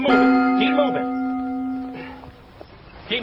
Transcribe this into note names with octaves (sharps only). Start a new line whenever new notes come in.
C4 B4 F#5 D#6 F6 C7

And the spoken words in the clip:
moving. Keep moving. Keep